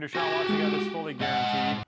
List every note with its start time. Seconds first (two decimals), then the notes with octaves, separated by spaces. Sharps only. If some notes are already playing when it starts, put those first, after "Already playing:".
0.15 F#4 G4 G#5 A#6
0.49 G#3
1.20 G#2 D#5 F#5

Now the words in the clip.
Deshaun Watson got his fully guaranteed,